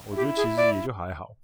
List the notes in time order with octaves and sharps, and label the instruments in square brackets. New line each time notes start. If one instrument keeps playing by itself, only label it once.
[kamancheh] E4 [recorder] G4
[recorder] G#4
D5